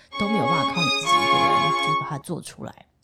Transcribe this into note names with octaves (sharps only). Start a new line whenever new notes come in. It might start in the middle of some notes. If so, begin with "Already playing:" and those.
C#4 G#4 C#6
C#6
D#6
C#4 F4 G#4 C#6
C#6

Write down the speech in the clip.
都没有办法靠你自己一个人，就是把它做出来。